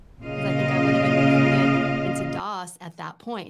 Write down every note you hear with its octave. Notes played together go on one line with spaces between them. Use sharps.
A#2 C#3 F4 D#5 F5